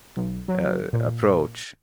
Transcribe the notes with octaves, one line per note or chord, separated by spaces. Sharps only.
B1
F#3
A#2